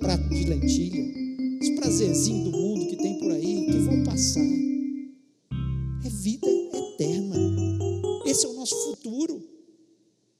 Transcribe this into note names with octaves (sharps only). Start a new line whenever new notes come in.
D2 D3 G3 C#4 D#4
C#4 D#4
C4 D4
C4 D4
C4
C4
C4 D4
F2 C3 D#3 F#3 D4 E4
D4 E4
E4 F#4
F4 G4
D#4 F4
D#4 F4
D4 E4
D#4 F4
D#4
E2 C3 E3 G3 D4 E4
C4 D4
C4
C4 D4
C2 C3 E3 G3
F4 G4
F#4 G#4
F4 G4
G2 D#3 F#3 E4 F#4
E4 F#4
F4 G4
F#4 G#4
A#4
G4 A4
G#4 A#4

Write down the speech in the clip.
prato de lentilha, os prazerzinhos do mundo que tem por aí, que vão passar é vida eterna. Esse é o nosso futuro.